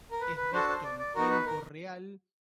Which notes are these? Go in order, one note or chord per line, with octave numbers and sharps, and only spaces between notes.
A#4
B4
B4
D4 F#4 A4 C5
C5
D5
D5
B3 D#4 F#4 A#4
B4
A#4